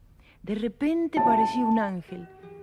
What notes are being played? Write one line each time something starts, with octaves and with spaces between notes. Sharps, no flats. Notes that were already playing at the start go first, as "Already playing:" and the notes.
A5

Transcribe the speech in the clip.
De repente parecía un ángel